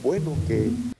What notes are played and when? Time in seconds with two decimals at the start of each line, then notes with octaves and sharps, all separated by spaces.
0.17 D#3
0.35 F2 G#2 D3 E3
0.52 A#2 C4
0.65 A#3 B3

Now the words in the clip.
bueno que,